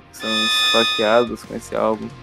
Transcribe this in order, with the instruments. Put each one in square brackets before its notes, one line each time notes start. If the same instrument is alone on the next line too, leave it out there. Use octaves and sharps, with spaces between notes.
[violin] D#6 A6